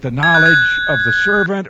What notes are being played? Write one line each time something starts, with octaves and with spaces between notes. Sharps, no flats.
G#6
F#6
G#6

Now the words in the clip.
the knowledge of the servant